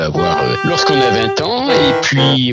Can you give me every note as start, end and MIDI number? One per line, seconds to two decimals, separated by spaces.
0.17 1.53 67
1.68 1.99 51
1.68 1.99 52
1.68 1.99 71
2.16 2.32 46
2.16 2.32 50
2.16 2.32 53
2.16 2.32 60